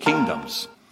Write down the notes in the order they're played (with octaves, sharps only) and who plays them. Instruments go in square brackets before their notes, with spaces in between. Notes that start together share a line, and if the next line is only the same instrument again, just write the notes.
[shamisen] A#3 A#4